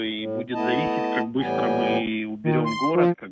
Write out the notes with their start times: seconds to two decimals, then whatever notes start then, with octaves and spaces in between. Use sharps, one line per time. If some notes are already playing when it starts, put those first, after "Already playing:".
0.13 A2
0.54 A3 B3 E4 D#5 A5
1.40 A2 E3 G3 B3 G5 G#5
2.44 D#3
2.64 C6
2.94 F3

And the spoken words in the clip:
и будет зависеть, как быстро мы уберем город, как